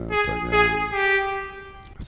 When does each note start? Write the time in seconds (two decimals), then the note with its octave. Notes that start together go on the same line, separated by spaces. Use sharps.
0.11 G#4
0.52 G#4
0.93 G4